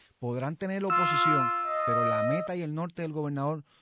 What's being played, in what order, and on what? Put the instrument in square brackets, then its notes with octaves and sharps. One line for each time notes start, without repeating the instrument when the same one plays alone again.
[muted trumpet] F4 [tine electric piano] E6
[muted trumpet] D#5